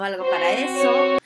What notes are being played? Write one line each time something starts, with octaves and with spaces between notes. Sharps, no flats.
C4 F#4 C5
C#5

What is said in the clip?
valgo para eso